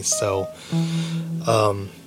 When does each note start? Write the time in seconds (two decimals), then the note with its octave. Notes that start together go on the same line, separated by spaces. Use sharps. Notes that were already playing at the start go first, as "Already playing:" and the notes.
0.12 D#5
0.72 E3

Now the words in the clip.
So, um,